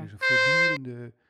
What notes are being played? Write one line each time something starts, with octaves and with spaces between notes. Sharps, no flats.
C5